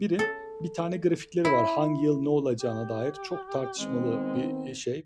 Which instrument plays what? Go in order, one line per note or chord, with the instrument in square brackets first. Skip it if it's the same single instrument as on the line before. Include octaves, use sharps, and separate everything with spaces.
[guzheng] A4
E4
[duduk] G4
[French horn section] D#3 B3 C4 [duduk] G#3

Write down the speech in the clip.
biri bir tane grafikleri var. Hangi yıl ne olacağına dair çok tartışmalı bir şey